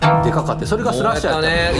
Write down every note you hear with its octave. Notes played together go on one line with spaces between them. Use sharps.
D#3 E3 A#3 A5 A#5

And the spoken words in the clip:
でかかってそれがスラッシャーね。